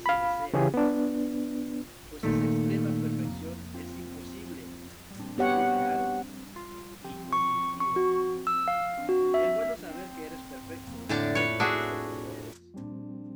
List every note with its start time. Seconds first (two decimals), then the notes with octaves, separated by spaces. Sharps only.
0.06 F5 B5
0.54 C#3 E3 C#4 G4 G#4
0.74 B3 D4
2.23 A#2 D#3 A3
5.38 B3 G4 C#5 F#5
7.33 C#6
7.80 C#6
7.96 F#4
8.47 E6
8.68 F5
9.09 F#4
9.34 E5
11.09 A2 D3 D4
11.35 B4 C#5
11.60 D4 F#4 G#4 E5